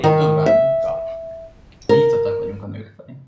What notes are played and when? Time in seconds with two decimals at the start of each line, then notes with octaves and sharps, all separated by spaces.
0.04 D#3
0.46 E5
1.89 A#4